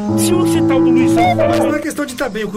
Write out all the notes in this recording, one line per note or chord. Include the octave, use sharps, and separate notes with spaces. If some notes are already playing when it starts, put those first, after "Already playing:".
Already playing: G#3
A2
E3
A2
E3
A2
A2 C#5
D5
A2 C#5
D5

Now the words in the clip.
Se o tal do Luizão Mas fala- não é questão de estar bem, o que